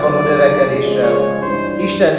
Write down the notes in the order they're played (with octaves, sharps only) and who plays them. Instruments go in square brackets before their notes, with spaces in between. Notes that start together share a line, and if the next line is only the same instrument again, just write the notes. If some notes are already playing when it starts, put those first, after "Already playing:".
Already playing: [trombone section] D#2 C#3 F#3 [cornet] D5
[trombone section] C#3 F3 G#3
[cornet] C#5
[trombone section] G2 E3 G3 [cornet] C5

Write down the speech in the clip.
való növekedéssel. Isten